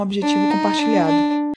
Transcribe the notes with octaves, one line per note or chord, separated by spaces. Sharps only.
D4
D#4
D4
D4